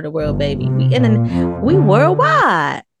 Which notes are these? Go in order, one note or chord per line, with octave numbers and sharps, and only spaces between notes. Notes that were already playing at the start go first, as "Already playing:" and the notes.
G1
C3
A#2
F2
D3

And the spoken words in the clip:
the world, baby. We in and we worldwide.